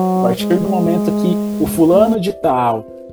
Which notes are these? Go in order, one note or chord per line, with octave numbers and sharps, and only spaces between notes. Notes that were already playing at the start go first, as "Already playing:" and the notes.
Already playing: F#3
G#3
A3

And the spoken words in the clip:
A partir do momento que o fulano de tal